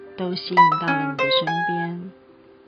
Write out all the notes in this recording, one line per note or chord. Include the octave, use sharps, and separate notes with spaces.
B5
E6
C#4
C5
G#5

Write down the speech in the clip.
都吸引到了你的身边，